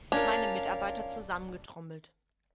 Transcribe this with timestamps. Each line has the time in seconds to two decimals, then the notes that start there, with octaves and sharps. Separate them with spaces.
0.12 C#4 D4 F4 A#4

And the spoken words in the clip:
meine Mitarbeiter zusammengetrommelt.